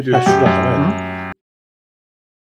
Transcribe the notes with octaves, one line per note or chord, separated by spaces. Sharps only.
F#4
F#2 G4
F#2